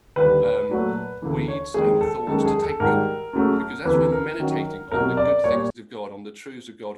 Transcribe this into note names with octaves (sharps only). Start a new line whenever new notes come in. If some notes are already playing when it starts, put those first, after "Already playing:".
D#2 D3 G3 B4
A#2 F#3 A3
D2 C#3 E3
C#5
F2 C3 D#3 G#3 G#4
A4
F#2 D#3 G#3 A4
A4
G#4
A4
G#2 D#3 G3 A#4
F#2 C#3 F#3 A3
D2 C3 E3 B4
A#4
F#2 D#3 F#3
C2 B2 F#3 A#4
D5
A#2 G3 C#5